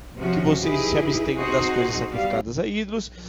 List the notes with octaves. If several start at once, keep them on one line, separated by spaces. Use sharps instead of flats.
C3 F3 C#4 F#4
D#4 E4 G4 G#4 B4
C4 D#4 F#4 G#4 C5
G3 B3 G4 F5